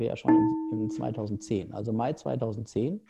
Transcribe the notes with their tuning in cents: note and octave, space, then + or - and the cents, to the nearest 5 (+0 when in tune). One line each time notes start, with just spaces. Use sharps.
D#4 +40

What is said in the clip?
wir ja schon in, in 2010, also Mai 2010,